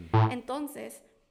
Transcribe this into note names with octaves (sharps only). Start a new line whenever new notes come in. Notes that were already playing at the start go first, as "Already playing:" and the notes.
A2